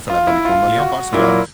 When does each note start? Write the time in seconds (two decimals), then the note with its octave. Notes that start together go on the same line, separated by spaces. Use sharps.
0.10 F4
0.27 E4
0.45 F4
0.79 F#4
1.13 A#2 F#3 A#3 E4